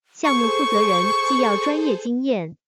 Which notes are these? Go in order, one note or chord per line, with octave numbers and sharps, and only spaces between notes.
G#4 A4 C5 C#6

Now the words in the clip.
项目负责人既要专业经验。